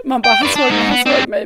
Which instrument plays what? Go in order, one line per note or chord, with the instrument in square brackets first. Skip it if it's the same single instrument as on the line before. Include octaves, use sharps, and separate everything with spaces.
[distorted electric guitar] G5
B4 D5
D4
G#2 D#4
B3
C4 D4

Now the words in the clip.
Man bara, han såg mig, han såg mig.